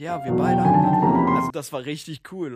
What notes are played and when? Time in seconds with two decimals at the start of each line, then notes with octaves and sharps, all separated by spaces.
0.09 F5
0.27 E1 E2 B2 F#3
0.46 G5
0.65 G#1 F#2 D3 G#5
0.74 A5
0.84 G5
0.93 A5
1.02 E2 C3 F3 A#3 C#4 A#5
1.15 B5
1.27 C6